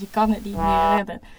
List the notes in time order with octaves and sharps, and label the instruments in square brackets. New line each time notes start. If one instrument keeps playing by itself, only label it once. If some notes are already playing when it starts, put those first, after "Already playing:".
[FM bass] D#1 [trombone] E3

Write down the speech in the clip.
Je kan het niet meer redden.